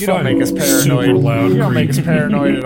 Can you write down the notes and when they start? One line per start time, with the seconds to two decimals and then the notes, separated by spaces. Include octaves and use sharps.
0.10 F#3
0.28 C#4 E4 B4
0.46 F#3
0.63 C#4 E4 B4
0.80 C#3
0.98 F#3 C#4 F#4
1.16 C#3
1.33 F#3 C#4 F#4
1.50 C#3
1.68 E3 B3
1.85 C#3
2.03 E3 B3
2.20 G#3
2.38 C#4 E4